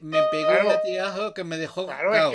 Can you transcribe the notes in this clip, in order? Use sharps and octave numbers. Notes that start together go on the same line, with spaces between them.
D#5
D#5